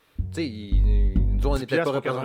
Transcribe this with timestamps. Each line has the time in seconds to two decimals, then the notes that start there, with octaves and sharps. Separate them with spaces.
0.19 F#2
0.72 G1
1.16 G1